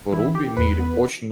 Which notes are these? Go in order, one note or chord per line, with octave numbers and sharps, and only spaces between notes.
E3 E4
E3 G4
E2 B4
B3